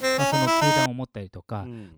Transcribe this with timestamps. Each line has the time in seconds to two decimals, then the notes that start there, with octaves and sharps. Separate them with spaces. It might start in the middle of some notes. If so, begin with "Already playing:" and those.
0.03 C4
0.18 C#4
0.32 D#4
0.47 E4
0.61 D#4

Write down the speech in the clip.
まあ、その球団を持ったりとか、うん。